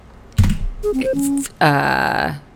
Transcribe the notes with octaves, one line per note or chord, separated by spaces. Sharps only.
G#4
C4
C5
C#4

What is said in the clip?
uh